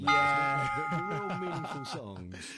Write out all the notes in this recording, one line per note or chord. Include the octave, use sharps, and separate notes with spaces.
G#5 D#6 F6 C7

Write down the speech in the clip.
Though, Yeah. the, the real meaningful songs.